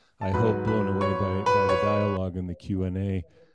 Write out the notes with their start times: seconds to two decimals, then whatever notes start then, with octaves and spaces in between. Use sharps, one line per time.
0.21 A5
0.33 G#2 F#3 B4 B5
0.67 B4 B5
1.01 C#5 C#6
1.46 B4 B5
1.69 C#5 C#6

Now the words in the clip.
I hope, blown away by by the dialogue and the Q and A.